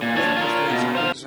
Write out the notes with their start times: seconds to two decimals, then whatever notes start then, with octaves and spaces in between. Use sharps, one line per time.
0.02 A#2
0.16 D4 C#5
0.37 F4 A#4
0.70 B2
0.95 C5 F5